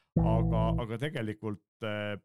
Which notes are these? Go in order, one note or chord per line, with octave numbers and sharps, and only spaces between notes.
A#1 E3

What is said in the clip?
aga, aga tegelikult